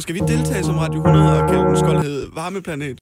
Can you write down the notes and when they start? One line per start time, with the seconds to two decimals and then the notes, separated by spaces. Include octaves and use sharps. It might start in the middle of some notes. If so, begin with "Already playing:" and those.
0.20 D#2
0.63 D#3
1.05 D#2
1.48 F#3